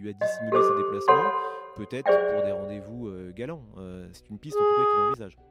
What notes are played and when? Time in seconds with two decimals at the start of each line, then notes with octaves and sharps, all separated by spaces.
0.21 D#5
0.52 G4 A4 C5 D6
1.08 A4 C5 C#5 F#5 B5 C6
2.06 G#4 C5 D5 E5 G5
4.53 G#4